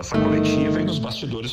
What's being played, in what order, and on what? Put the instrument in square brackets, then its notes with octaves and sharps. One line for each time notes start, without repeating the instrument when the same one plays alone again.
[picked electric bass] G1 [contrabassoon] D#3 [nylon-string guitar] A3